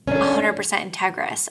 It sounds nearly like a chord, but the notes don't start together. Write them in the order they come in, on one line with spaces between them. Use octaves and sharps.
C#4 D4 A4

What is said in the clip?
100% integrous.